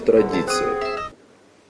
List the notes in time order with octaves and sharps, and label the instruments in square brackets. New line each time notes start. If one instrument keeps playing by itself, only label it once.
[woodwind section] E2 D3
[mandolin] A5
[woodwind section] C4 G#4 [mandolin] F#5 D#6
[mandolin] C5 E5
D#5 E6